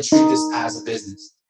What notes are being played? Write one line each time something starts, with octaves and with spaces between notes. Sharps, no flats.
D#4